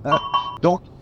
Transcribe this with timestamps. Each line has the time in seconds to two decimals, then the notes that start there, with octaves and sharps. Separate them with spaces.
0.11 B5 C#6
0.34 B5 C#6